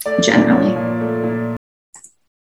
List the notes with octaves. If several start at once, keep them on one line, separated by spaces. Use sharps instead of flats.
A3 D5
A#2 D5
F3 C#5
A#2
A3
A#2